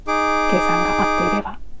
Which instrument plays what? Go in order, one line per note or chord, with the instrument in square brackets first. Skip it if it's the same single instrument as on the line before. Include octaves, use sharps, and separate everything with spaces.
[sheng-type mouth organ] D#4 G#4 D6